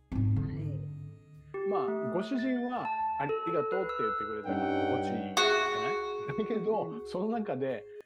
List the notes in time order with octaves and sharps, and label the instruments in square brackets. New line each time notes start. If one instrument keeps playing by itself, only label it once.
[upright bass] G#2 C4
D3
[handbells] G4
A3
A6
A5
A4
B4
E6
[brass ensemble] G2 C#4 D#4 F#5 G5
[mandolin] F#4 [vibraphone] G#4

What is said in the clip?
はい。まあ、ご主人は、ありがとうって言ってくれたから心地いいじゃない？だけど、うん、その中で、